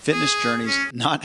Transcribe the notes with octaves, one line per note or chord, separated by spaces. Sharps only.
G#4
C#4